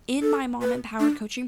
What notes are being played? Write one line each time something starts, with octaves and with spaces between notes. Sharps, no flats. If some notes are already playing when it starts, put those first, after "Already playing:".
A4
B4
D4